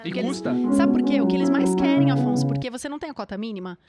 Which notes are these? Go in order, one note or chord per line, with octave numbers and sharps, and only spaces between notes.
F#3
E4 G#4
B2
G#3 C#4
B2
G#3 C#4
F#3
C#4 E4
F#3
C#4 E4
C#3
E3 B3 G#4
C#3